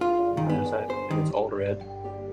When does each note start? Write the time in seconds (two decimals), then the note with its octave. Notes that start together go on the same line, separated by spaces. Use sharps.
0.01 F4
0.37 D#3
0.50 B3
0.90 C5
1.11 D#3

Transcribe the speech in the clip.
on the other side, and it's all red.